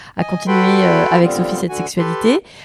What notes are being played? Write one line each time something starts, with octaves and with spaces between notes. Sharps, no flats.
D#5 G#5
F#4 A4 B4 G5 B5 C6
A#2 D3 G3 B3 C4 F4
D2 D3 F#4 G#5
G4 A4 B4 C6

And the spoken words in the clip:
à continuer euh, avec Sophie cette sexualité.